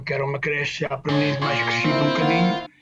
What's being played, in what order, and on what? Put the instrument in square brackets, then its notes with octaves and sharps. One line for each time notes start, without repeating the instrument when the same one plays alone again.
[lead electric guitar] G#2 F3 [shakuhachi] C#5 [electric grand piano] G#5
[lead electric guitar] A#2 [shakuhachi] F4 [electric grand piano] C6 C#6 G#6
[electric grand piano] A#3 D#4 [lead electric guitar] C4 [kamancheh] E4 C5
[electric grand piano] D#3 A#3 [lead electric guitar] F4 [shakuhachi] F#5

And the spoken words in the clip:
que era uma creche já para meninos mais crescido um bocadinho,